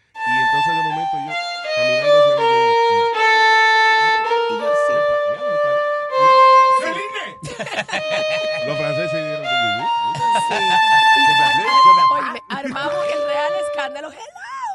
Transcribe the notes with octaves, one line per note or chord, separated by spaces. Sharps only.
A5
G5
F5
D#5
D5
A#4
A4
A#4
D5
D5
C5
D#5
D#5
F5
A#5
A#5
A5
C6
D5